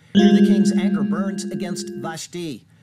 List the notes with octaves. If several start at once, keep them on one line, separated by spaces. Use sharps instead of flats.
G3 G#3 F4